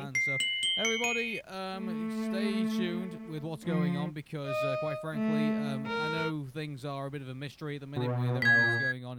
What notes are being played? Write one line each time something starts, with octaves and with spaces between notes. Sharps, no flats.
C7
F#7
G7
C#7
D#7
A3
F3
D#5
A3
A#4
B2
A#2 G#6 B6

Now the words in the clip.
And so, everybody, um, stay tuned with what's going on because, uh, quite frankly, um, I know things are a bit of a mystery at the minute with everything that's going on